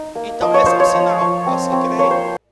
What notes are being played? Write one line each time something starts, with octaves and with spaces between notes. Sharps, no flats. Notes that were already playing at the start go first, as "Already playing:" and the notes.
Already playing: D#4
A#3
F3 D#5
C#5
F4 C5
C#5
F3
F3
C4
C4
A#3 C#5
C5